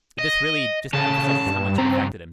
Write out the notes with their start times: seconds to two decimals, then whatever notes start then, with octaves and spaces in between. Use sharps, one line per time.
0.19 D#5
0.93 C#3 C#4 A4 A5
1.46 G2
1.78 G2 C#3 C4 A#5